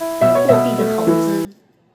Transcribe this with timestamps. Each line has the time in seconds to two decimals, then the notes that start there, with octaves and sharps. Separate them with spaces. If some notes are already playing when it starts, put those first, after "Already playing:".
Already playing: E4
0.21 B2 E5
0.35 C#5
0.49 B2 E5
0.79 A3
1.07 E3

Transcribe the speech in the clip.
这个货币的投资，